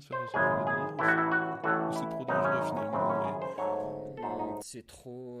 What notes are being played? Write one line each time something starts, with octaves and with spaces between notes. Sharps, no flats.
C5
G#1 F#2 C#3 G#3 G#4
G#4
A1 A2 E3 A3 E4
F#4
E4
F#4
A1 A2 E3 A3 F#4
E4
G#1 F#2 C#3 F#3 D#4
C#4
D#4
C#4
G#1 F#2 C#3 F#3 C4
C#4
G#4
C5
G#2 F#3 A3 C#5
A4
G#2 F#3 A3 C5
D#4